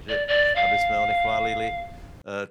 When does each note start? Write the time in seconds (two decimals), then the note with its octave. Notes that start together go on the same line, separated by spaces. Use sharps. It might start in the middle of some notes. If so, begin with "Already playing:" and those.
0.09 D5
0.28 D5
0.56 F5